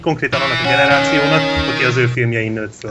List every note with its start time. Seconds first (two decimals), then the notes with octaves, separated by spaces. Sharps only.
0.33 E3
0.65 C#4 F#4
0.91 D#3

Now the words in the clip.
konkrétan annak a generációnak, aki az ő filmjein nőtt föl.